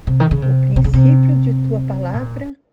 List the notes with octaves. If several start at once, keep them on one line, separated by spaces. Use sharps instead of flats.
C3
D#3
C#3
C3
C3
C#3
C3
A#2